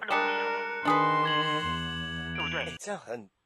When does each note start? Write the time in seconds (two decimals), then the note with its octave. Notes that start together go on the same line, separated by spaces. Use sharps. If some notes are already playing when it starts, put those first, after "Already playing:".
0.11 G3 G#3 D4 A#4 F#6 C#7 E7
0.85 D#3 D4 G#4 B4 C6
1.24 D6 G#6 F#7
1.68 E2
2.35 D7 F7